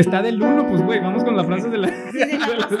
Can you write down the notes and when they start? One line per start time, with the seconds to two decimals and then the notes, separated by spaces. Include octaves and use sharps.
0.06 F#3
0.42 B3 D4
0.78 F#3
1.15 B3 D4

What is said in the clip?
Está del uno, pues, güey, vamos con la frase de la, Sí, de la rosa.